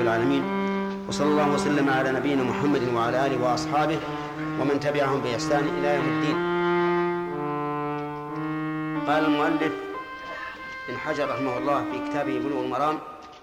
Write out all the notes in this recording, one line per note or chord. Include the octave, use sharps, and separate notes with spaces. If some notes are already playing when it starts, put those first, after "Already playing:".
Already playing: F3
G3
G3
D#3
F3
G3
F3
D#3
D3
D#3
D3
D#3
F3
D#3
F3
D3
D#3
D4
G4
C5
C5
D5
D#4
D4
D#4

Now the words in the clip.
العالمين. وصلى الله وسلم على نبينا محمد وعلى آله وأصحابه ومن تبعهم بإحسان إلى يوم الدين. قال المؤلف بن حجر رحمه الله في كتابه بلوغ المرام